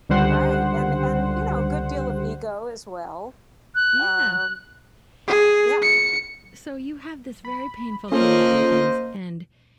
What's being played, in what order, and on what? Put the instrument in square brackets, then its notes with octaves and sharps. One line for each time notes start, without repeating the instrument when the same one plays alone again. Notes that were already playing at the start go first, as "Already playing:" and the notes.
[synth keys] C#2 D3 G3 C5 F#5
[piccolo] F#6
[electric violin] G#4
C#7
[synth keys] B5
[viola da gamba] A#3 D#5 [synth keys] C#4 F4 A4 [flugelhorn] C5